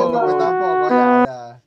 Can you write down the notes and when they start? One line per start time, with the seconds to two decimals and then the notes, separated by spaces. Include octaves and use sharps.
0.22 F#4
0.90 B3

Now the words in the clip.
quiero- tampoco, ya, ya.